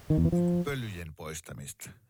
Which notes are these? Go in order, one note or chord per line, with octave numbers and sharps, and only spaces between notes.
D#3
E2
E3
F3